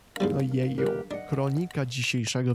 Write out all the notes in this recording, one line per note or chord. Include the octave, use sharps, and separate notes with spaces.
E2 G#2 G3
G4 A#4 B4
D4 D#5 F#5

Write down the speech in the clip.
Ojeju, kronika dzisiejszego